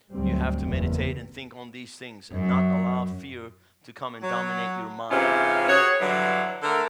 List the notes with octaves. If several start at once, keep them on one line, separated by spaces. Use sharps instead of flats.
D2 G#2 F#3 G3 C4
F#1 E2
F#2
F#3
G#2 C3 E3 C#4 F4
F#4 G#4 C#5
G2 D3 E3 F#3
D3 A3 A4 A#4